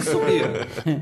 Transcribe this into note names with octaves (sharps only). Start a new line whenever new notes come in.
A4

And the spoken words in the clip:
isso, Bia?